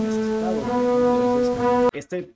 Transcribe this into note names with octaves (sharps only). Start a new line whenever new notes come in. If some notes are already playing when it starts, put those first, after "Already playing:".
Already playing: A3
B3
B3